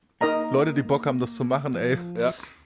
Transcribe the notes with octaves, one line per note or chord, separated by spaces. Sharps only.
A#3 D#4 A#4 D#5 A#5
F3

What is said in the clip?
Leute, die Bock haben, das zu machen, ey, ja,